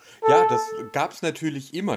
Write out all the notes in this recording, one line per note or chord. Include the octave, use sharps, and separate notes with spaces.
A4